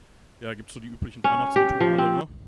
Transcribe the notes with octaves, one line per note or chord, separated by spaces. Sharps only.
C#4
G4
F3
C4